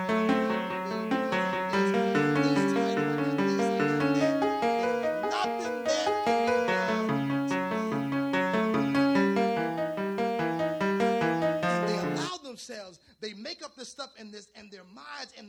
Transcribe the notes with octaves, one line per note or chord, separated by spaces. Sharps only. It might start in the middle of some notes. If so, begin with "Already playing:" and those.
Already playing: F#3
A3
C4
F#3
F#3
A3
C4
F#3
F#3
G3
A#3
D3
C#4
G3
A#3
D3
C#4
G3
A#3
D3
C#4
D#4
G#4
A#3
B4
D#4
G#4
A#3
B4
D#4
G#4
A#3
B4
F#3
A3
C#3
C#4
F#3
A3
C#3
C#4
F#3
A3
C#3
C#4
G3
A#3
E3
D#4
G3
A#3
E3
D#4
G3
A#3
E3
D#4
F3
G#3
D3